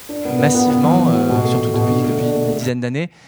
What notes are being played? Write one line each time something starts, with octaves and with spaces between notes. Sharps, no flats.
D4
B3
B3
B3
B3
E3
E3
F#4
B2
A3
B2
B2
D3
A3
D4
A3
A3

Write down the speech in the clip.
massivement, euh, surtout depuis, une dizaine d'années,